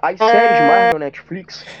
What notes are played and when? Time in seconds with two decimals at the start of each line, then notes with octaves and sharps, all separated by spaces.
0.21 A3
0.28 A#3